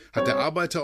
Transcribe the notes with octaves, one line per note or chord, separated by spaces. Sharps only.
G3 C4 C#5